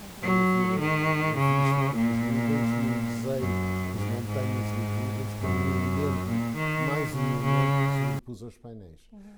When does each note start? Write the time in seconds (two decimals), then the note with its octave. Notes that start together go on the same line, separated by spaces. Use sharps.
0.23 F#3
0.80 D#3
1.37 C#3
1.96 A#2
3.40 F#2
3.98 G#2
4.27 G#2
5.42 F#2
6.29 A#2
6.58 D#3
7.15 C#3
7.44 C#3